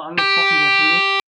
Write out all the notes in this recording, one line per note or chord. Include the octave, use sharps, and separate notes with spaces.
G4